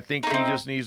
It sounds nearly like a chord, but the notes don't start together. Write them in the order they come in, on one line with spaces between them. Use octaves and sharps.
D#4 A#3 A3 C4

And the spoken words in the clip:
think he just needs